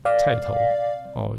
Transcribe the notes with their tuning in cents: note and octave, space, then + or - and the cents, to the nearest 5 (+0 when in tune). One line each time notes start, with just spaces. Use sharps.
D5 +0 F5 +0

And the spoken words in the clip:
菜头哦。